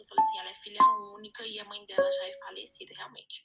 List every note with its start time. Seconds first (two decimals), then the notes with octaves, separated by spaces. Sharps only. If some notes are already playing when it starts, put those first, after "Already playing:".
0.18 A5
0.80 C6
1.98 C#5